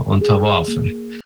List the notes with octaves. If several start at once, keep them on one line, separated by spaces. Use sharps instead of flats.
G#4
A#3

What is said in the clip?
unterworfen.